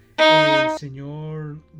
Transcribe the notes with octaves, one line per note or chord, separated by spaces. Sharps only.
D#4